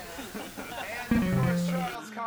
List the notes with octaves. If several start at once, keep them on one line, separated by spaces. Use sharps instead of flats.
A#3
F#3
C3
F3